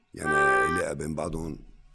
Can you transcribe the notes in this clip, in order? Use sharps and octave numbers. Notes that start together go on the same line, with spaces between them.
G4